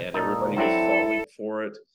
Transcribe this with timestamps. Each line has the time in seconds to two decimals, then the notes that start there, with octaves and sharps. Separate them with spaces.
0.14 A#2 D#4 A4
0.56 F#3 C4 D4 E4 A4